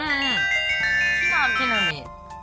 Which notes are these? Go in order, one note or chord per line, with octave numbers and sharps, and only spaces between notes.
B6
F7
G6
C7
C#7
A6
D#7
D7
G6
E6
F7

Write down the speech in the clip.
うんうん。木南。木南